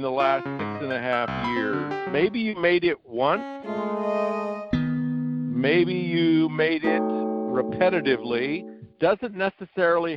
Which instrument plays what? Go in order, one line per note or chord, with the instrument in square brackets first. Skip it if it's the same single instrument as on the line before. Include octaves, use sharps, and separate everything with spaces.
[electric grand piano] F4
C#3
G#2
D#5
G6
E6
C2
B5
C4
D3
G4
F#3
[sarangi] C#4
[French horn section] G#3 A3 [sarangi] F4
[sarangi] D#5
[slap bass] D#3 B3
[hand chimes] A3 D#4 F#4 A4 C#5 G5